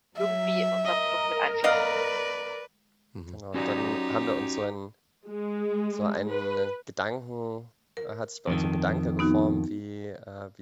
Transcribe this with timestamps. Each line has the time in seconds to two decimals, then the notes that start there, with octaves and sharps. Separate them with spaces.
0.17 F#3 E5
0.85 A#4 D#5
1.64 B3 B4 D5 D#5 F5
3.54 C#4 D#4 F#4 G4 D5
5.27 G#3
6.29 B4
7.97 A#4
8.47 F2 D#3
9.19 B3 D#4 F#4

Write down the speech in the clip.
irgendwie in unser Produkt mit einfließen lassen? Mhm. Genau, und dann haben wir uns so einen, so einen Gedanken, äh, hat sich bei uns so ein Gedanke geformt, wie, äh, wie